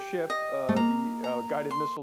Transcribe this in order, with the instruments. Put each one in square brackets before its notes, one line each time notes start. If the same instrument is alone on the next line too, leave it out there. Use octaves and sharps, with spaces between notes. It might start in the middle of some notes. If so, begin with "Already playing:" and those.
Already playing: [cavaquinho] G4
D#5
[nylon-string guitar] A3
[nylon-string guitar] A#3 [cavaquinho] A#5
[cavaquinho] A#5
C6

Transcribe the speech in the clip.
ship, uh, the uh, guided missile